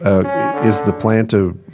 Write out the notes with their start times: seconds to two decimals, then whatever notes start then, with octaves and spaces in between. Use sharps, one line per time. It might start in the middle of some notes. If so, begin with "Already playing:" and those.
0.23 C#4
0.53 D3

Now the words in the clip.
yes. uh, is the plan to